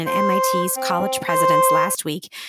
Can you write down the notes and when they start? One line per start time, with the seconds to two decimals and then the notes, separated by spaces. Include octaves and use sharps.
0.06 C5
0.76 C4
1.28 C5